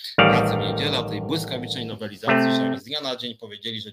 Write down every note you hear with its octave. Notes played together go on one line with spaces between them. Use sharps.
A1 D#3 G3 D5 F5
C3 A3 C4